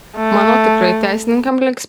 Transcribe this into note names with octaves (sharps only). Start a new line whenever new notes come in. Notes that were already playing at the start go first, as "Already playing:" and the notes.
A3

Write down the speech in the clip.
manau tikrai teisininkam liks.